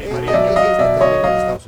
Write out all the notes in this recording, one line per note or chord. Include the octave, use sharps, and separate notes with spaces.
B2
D#5
F#3 D5 E5
F#3 D#5 F5
B2 D5 E5
F#3 C#5 D#5
F#3 D#5 F5